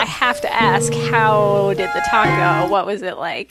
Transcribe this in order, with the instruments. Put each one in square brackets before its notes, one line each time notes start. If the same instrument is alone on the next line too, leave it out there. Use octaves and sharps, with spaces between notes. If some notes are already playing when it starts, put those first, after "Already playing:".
[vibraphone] D5
[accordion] B2 [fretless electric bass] D3 A#3 [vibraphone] A#4
[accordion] F5 G#5
[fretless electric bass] D3 [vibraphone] E4 [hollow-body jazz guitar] F#4 C5